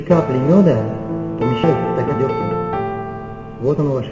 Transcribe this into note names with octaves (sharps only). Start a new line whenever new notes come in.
A2 A4
E3
A2
E3
A#2 A4
G4
F3
A4
A#2 A4
A4
F3
A4
A2 G4